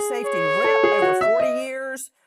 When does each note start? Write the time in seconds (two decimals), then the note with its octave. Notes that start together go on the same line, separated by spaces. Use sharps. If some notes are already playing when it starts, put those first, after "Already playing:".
Already playing: G#4
0.27 C#5
0.64 A4
0.83 G#4
1.02 F#4
1.21 E5
1.40 D#5